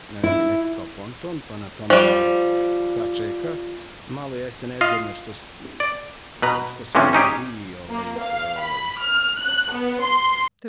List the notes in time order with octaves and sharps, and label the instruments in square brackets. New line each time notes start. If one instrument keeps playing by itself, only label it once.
[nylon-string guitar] E4
[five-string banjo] F3 G3
[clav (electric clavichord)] F4 D#5 F5
D5
B2 B4 A#5
D3 E3 F3 C4 C#4
C#4 D#4 G4 G#4
[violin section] A#3
F5
B5
F6
F#6
B3
C6